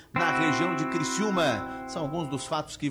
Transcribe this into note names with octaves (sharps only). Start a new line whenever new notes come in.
C4 E4 F#4